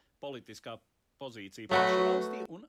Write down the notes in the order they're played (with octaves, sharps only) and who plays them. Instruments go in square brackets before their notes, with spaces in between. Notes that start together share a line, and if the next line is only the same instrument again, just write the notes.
[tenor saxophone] F#3 [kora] A3 F#4 B4